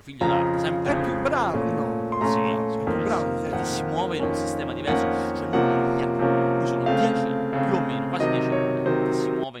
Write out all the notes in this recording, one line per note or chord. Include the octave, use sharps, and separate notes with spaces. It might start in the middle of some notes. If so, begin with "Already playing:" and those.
F2 C#3 F3 A#5
F2 C#3 F3
A#2 A3 C#4
C6
A#2 A3 C#4 A#5
F2 D#3 A#3
F2 D#3 A#3 F#5
F2 D#3 A#3 C#4
F2 D#3 A#3 C#4 F#5
C3 F3 A#3 C#4 F#5
C3 F3 A#3 C#4
C#3 A3 C4 F5
C#3 A3 C4
C3 D#3 F#3 C4 D#5
C#5
C3 D#3 F#3 C4 C5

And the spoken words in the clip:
figlio d'arte, sempre È lui. più bravo. No, più Sì, bravo- è più bravo sì, di Sergio. Perché si muove in un sistema diverso. Cioè lui negli anni, lui sono dieci anni, più o meno, quasi dieci anni, che si muove